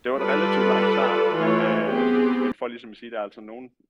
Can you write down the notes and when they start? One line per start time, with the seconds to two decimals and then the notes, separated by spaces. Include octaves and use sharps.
0.16 G3 F4 A4 B4 D5
1.36 E3 A3 F4 C#5
1.85 B3 C4 G4 G#4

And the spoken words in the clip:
Det var et relativt langt svar, øh, men for ligesom at sige, der er altså nogle